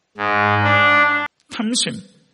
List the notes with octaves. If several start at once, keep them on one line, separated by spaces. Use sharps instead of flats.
G#2
D4